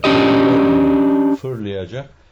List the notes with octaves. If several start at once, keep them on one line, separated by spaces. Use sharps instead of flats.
C#4 D4 G4 D#5